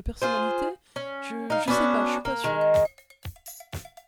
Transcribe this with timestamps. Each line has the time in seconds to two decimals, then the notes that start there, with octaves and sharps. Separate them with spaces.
0.22 F4 G#4 C5
0.96 C#4
1.50 D#4 F5
1.68 B3 C#4 D4 F#4
2.25 A#3
2.44 D#3 G#3